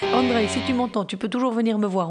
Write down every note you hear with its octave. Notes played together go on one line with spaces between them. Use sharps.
C#2 F#2 G4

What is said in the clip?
Andrei, si tu m'entends, tu peux toujours venir me voir.